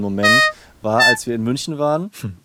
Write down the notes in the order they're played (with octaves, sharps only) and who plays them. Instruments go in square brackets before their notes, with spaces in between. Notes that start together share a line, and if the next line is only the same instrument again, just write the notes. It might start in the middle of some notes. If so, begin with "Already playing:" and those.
[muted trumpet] D#5
A5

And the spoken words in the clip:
Moment war, als wir in München waren.